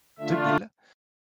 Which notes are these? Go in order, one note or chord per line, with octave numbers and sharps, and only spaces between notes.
D3 A3 D4 F4 E5